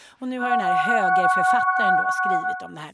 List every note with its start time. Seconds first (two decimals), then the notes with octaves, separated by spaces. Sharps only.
0.39 F#5 C#6 F#6